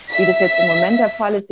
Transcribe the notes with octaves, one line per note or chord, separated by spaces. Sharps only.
E5 B6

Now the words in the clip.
wie das jetzt im Moment der Fall ist.